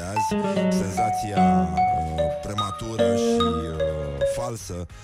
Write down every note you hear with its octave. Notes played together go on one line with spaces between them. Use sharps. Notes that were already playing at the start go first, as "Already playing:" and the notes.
A5
G#3
G3
F#3 D#5
F#5
F#3 F#5
F#5
D5
D#6
A#3 D5
D#6
C#5
C#5